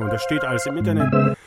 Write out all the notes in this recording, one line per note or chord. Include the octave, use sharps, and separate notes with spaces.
C5 F5
G#2
C3 E5 G#5
C#3 G#3 B3 C5 E5 E6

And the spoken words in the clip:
Und das steht alles im Internet.